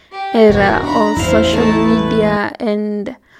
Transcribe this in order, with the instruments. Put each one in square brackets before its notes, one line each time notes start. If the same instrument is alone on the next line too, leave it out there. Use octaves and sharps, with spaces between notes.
[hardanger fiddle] G4
[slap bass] E1 G2 [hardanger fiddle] F#4 A#4
[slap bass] D4 [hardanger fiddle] A#5 B5
[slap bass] A1 E2 [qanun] E4 F5 [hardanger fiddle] C5 E5
[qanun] A3 E4 [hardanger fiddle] D#4 A5
[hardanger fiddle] B4